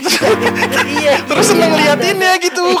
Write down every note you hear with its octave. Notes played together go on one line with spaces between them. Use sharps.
G2 A#2
C#3 E3 G3 B3